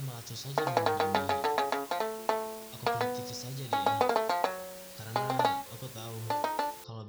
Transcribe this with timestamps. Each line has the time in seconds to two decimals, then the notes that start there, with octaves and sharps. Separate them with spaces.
0.58 D#3
0.67 F3
0.77 E3
0.86 D#3
1.00 D#3
1.15 C#3
1.29 C#3
1.44 D3
1.58 C#3
1.72 C#3
1.91 F3
2.00 A3
2.29 A3
2.86 A#3
3.01 B3
3.73 C#4
3.86 C#4
4.01 B3
4.09 A#3
4.16 A3
4.29 F3
4.44 F#3
5.16 G#3
5.30 C4
5.39 D4
5.45 C#4
6.30 D4
6.44 D#4
6.59 D4